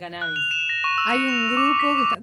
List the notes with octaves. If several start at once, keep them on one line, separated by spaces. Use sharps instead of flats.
F#6
F7
E7
A#6
C#6
E6
C#7
F7
D6
B6
D6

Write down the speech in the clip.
cannabis? Hay un grupo que está